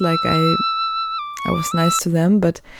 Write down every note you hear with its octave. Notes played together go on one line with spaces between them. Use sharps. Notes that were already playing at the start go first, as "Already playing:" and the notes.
Already playing: E6
D6
C#6
D6
E6